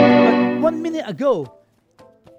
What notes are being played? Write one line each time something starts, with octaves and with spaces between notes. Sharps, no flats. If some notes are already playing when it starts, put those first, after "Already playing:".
Already playing: B2 G3 B3 D4 F#4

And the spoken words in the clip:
but one minute ago